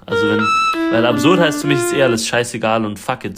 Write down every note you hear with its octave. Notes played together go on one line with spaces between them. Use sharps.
A#4
E6
E4
D4
F4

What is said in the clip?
Also wenn, weil absurd heißt für mich ist eher alles scheißegal und fuck it.